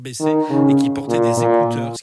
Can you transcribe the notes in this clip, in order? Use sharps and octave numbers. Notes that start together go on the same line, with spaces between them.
D#3
C#3
A#2
A#2